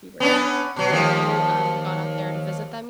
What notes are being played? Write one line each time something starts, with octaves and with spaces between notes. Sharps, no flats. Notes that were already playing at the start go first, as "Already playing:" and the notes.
B3 C#4 D4
B2 F#3
D#2 F3